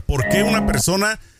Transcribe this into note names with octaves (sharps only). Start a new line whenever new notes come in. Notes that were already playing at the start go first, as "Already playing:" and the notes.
D2 C#3 G#3 D#5 A#6 B6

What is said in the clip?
¿Por qué una persona